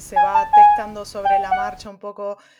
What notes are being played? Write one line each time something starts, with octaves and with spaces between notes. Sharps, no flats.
G#5
A5
G#5
G5
F#5